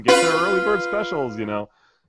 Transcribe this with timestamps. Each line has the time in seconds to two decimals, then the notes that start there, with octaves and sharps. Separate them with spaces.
0.08 F4 B4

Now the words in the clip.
Get their early bird specials. You know.